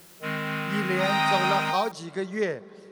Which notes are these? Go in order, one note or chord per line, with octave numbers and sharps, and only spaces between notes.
D#3 G#3 C4
G5 A#5 D#6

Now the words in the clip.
一连走了好几个月，